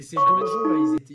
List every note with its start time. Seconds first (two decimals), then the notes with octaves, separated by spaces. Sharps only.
0.16 C#5 C#6
0.41 A4
0.65 D#4